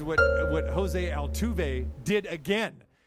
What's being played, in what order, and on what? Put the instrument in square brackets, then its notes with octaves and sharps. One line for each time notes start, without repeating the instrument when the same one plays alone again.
[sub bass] D2 [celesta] A#4 C5 C#5 [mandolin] F6